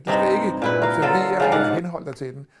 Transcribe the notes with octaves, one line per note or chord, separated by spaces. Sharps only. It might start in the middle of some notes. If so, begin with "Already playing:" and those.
G2 C3 C4 D#4
A#2 E4 B4
A#4 F5
D3 F#3 F4 A4
C#3 F3 G3
G#2 D5 F5 F#5